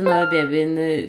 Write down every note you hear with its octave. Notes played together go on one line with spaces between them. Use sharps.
C5
A5
F5
F6